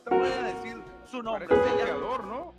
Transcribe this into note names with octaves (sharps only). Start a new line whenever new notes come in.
F#4 A#4
G#4 B4